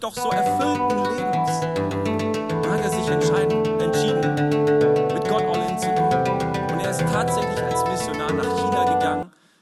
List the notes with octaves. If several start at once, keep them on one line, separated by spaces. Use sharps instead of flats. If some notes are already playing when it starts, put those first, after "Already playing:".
B3
F#3
G2
B3
B3
B3
F#4
F#3
E3
E3
E3
G2
G2
A3
A3
A3
E2
E2
E2
A3
D3
E2
A3
A3
A3
C4
D3
C4
D3
D3
A3
D3
B2
A3
A3
F#3
F#3
A3
A3
F#3
E2
C3
G3
E2
G3
E2
C3
E2
B2
E4
A4
B2
E4
A4
A3
A4
F#2
B3
B3
B3
D4
D4